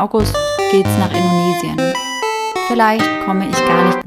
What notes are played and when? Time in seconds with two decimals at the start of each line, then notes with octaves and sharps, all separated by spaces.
0.19 G1
0.34 D5
0.59 G4
0.85 G#2
1.14 F4
1.78 C4
1.95 B5
2.22 A4
2.56 F#4
2.99 D#4 G4
3.53 F#3 B3 C4 G4 C5